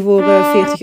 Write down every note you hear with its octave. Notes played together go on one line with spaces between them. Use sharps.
D4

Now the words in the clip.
voor uh, eh, 40